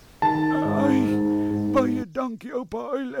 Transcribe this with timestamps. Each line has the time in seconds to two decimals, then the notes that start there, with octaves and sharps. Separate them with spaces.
0.22 D#3 A5
0.65 G#2
1.08 G#2
1.51 G#2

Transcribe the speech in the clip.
Ai, baie dankie oupa Uil.